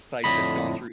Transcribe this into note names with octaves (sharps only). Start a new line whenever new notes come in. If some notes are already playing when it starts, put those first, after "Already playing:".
F2 A2 D3 A3 D#5 B5